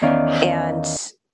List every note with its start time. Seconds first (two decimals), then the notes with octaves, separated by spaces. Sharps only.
0.01 E2 D#3 C#4 D5 F5